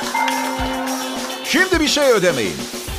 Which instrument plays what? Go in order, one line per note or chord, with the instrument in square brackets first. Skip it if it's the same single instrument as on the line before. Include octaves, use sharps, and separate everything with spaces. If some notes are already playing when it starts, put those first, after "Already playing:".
[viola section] C4 [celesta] A5 A#5 C7